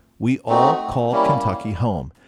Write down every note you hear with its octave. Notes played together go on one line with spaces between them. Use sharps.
A3 C4 D#4 F#4
G3 A#3 C#4 E4